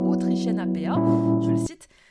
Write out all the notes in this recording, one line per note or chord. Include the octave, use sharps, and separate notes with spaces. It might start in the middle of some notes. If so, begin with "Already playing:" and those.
Already playing: F#3 B3 E4
A#2 G3 C#4 E4